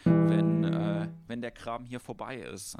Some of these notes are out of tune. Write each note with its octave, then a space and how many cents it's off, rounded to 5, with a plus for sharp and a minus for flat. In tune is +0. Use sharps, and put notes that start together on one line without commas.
E3 +0 G3 +35